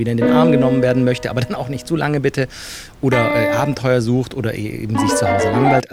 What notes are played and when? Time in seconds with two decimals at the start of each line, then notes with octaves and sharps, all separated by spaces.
0.21 B3 D#4
3.12 D4
4.95 C#4 B5
5.09 B4 D5
5.26 D#4 F4 D5 F5
5.39 E4 A4 C#5 E5
5.52 D4 E4 F#4 G#4
5.65 D4 A4 F5 G5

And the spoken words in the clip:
wieder in den Arm genommen werden möchte, aber dann auch nicht zu lange bitte oder äh, Abenteuer sucht oder e-, eben sich zu Hause langweilt.